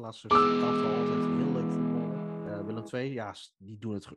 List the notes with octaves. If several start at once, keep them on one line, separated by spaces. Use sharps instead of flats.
E3 G#3 B3 G#4 D6 E6